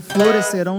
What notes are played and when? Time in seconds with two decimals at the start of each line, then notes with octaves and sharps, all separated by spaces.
0.10 G4
0.15 E4
0.20 G#3
0.24 B3